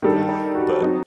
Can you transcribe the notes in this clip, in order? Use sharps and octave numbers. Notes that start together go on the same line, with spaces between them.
D#3 G3 D4 D#4 A4
D#4
F#4
F#3 C4 D#4